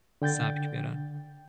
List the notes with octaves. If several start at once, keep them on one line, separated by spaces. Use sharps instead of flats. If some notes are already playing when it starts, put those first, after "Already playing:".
D3 G5 G6 A6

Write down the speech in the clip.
سبک برن.